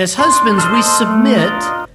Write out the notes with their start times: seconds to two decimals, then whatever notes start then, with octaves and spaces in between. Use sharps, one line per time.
0.19 D4 C6
0.58 A4 C5 D#5 F6
0.98 A3
1.37 D4 F4 A#4 D#5